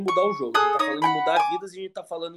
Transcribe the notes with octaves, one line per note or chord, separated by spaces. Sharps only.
C#6
G#4 A4 D#6 F#6
D#4 C#5 D#6
F#5 G5 B5
G#5 D6